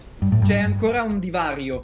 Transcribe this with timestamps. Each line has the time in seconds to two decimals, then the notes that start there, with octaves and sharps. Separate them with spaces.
0.22 G2
0.32 A2
0.42 G2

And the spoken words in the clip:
c'è ancora un divario.